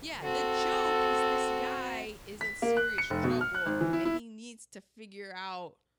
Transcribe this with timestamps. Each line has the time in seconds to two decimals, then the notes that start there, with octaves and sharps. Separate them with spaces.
0.23 C4 F#4 A4
2.41 B6
2.62 A#3
2.77 F#6
2.98 C#7
3.10 F1
3.24 B2
3.41 F6
3.55 F#6
3.66 G#1
3.81 E3
3.93 E4
4.05 E4